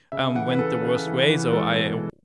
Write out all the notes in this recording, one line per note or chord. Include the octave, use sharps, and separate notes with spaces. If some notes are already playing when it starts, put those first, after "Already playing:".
C#3 E5
E3 F#5
B4
C#3 A4
C#3
E3
E3
G#3 A4
B2